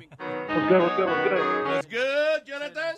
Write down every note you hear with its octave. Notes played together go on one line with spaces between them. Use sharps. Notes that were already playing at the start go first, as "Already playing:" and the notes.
D#3 F#3 B3
G#2 G#3 D#4
B2 F#3 D#4 G#4 C#5
F#2 D#3 B3 F#4
F#2 F#3 D#4 G#4
F#3 C#4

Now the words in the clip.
What's good, what's good, what's good? What's good, Jonathan?